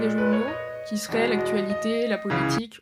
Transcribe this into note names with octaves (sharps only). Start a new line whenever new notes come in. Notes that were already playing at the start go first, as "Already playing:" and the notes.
Already playing: A#2 G#3
B4
C#5
D#5
E2 B2 G#3
D#5
D#5
C#2 C#3 E3